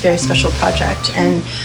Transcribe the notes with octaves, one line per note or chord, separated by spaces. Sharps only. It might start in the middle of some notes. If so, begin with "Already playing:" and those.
G5
C3
C#2
E5
D2
D6
C#4